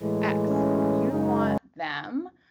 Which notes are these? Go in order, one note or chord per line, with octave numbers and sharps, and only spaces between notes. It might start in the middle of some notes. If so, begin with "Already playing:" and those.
Already playing: A2 E3 G#3
C#4
F#2 C#3 G#3 D#4